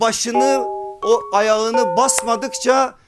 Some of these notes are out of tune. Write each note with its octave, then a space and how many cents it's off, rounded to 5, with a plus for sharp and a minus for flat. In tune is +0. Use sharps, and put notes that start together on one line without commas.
G4 -5 D#5 +0 G#5 +0
G#4 +0 C#6 +15
C5 +0 A5 +35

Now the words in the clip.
başını o ayağını basmadıkça